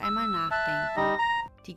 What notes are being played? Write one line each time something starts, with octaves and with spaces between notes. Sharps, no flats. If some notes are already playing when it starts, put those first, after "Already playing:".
E6
E5 A5 F#6
G3 D#4 A#6
A#5